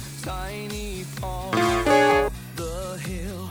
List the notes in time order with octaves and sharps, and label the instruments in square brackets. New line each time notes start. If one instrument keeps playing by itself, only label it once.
[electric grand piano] A2 F4
[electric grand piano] D4 C#5 [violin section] G#4